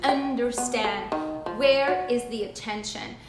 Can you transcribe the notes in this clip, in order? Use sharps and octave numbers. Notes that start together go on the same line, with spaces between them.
G5
B3
A4
D#3
F3
F#4